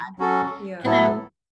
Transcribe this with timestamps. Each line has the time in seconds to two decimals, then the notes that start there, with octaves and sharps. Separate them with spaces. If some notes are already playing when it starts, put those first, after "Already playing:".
0.19 F#3 C#4 F#4 A4
0.84 A2 F#3 B3 E4 A4